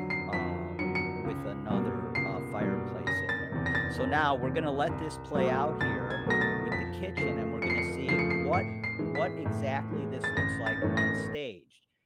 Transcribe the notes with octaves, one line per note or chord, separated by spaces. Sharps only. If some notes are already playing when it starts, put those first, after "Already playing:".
Already playing: F2 D3 F#3 C7
C7
F2 B6
D3 F#3 C#7
C#7
C#2
B2 G3 A#3 D4
C#2 C7
B2 G3 A#3 D4
F#1 A#6
A6
E2 C3
A#6
A6
F#1
E2 C3
C2
B2 F#3 A3
C2 A6
G#6
B2 F#3 A3 A#6
A6
F2 B6
C#3 F3 A3 C7
F2 C#7
C7
C#7
C#3 F3 A3 C7
C#7
C7
A2 C#7
C7
E3 G#3
B6
A2
E3 G#3
A6
A1 A#6
A6
A2 E3 A3 C#4
A#6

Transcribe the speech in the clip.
uh, with another uh, fireplace in there. So now we're going to let this play out here with the kitchen, and we're going to see what what exactly this looks like once staged.